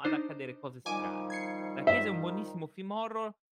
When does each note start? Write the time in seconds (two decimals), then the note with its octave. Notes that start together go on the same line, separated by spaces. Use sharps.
0.05 D4 D#4 C5
0.86 D#3 F3 G3 G#5 D6 D#7
1.30 G#6 C7 C#7
1.87 G2 C5 E5